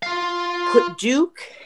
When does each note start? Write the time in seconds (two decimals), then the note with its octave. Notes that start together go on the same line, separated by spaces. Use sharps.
0.03 F4 F5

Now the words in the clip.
put Duke